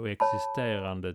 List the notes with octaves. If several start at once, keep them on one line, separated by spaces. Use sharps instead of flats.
C#5 A5 B5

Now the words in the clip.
och existerande